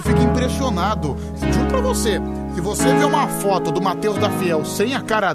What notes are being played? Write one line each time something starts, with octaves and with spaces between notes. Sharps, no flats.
D#2 C#3 E3 G#3
C#2 C#3 G#3 D#4 F#4
E3 A3 C#4 E4 G#4
G#2 D#3 F#3 B3 D#4